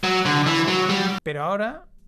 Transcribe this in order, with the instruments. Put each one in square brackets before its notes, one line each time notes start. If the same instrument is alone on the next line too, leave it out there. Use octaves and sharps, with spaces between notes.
[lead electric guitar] F#3
D3
E3
F#3
G3